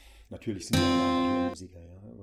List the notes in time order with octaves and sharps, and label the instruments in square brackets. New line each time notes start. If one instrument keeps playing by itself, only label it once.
[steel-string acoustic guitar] C4 F4